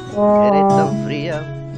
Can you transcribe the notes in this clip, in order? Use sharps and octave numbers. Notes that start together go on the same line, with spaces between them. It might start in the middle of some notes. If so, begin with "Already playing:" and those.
G#3
G3